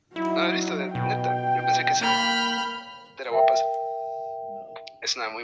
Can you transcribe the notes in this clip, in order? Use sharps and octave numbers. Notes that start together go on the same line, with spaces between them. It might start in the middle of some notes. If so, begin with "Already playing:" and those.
F#3 D#4 E4
B2 G5
A#3 B5 F6 G6
A#4 E5 G5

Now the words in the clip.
¿No la has visto? Neta, yo pensé que sí. Te la voy a pasar. No. Es una muy